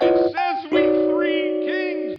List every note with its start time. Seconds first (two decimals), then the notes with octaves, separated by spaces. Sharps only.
0.01 E4 F4 B4 C#5 D#5 F#5
0.37 G5
0.72 D#4 F#4 C#5 D5